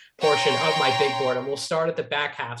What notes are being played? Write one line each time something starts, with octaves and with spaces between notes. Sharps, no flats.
C#5 G5 A#5 C6